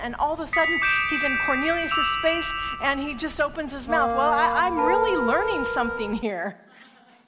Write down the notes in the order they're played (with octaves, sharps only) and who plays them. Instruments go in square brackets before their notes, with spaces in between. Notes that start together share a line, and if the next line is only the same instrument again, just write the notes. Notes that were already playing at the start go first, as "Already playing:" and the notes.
[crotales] D#6 B6 C#7
D6 G6 D7 E7
D6 E6 F7
[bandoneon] A#3
[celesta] B5
[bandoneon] A#4 [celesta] B4 A5 B5